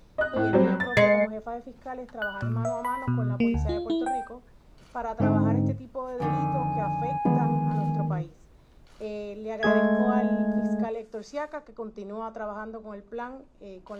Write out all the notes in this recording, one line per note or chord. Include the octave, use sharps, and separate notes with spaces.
D#5 F#6
A2 C4
F#3 G3 C4
A6
G#3 C7 C#7
F#6
A#2
E5
B5
B2
A#3
D2
F4
E4
G5
G#2 D3 C4 D#4
F2 D3 D#3 G#5
D3 D#3 F3 G#3 B3
G#3 A3 G#4 G#6